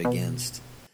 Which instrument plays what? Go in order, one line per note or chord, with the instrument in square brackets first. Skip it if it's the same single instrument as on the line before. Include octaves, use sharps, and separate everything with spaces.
[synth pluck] B2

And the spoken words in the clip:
against